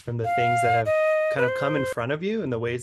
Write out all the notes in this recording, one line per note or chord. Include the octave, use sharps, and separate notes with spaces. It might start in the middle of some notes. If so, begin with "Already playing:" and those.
F5
D#5
B4
C5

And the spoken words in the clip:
from the things that have kind of come in front of you and the ways